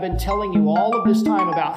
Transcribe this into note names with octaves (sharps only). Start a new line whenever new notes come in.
A1
C6
G#3
F5
D6
A3
D#4
C#6
G#5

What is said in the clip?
been telling you all of this time about